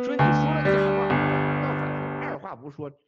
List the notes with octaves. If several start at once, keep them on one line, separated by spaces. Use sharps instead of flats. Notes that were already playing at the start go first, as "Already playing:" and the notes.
Already playing: B3
D2
G3
G1